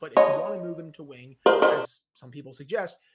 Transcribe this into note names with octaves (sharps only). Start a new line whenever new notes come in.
C#5 D#5
A#4 C5
A#4 C5